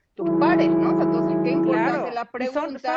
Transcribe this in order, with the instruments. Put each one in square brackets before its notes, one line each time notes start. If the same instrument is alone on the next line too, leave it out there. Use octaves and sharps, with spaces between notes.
[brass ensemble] D#3 F#3 G#3 E4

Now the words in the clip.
tus pares, ¿no? entonces, qué importante la pregunta.